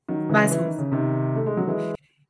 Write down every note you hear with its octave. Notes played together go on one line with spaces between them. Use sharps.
D#3 F#3
C#3 E3
E3
D#3
C#3
C3 D#3
A3
G#3
F#3
E3 G#3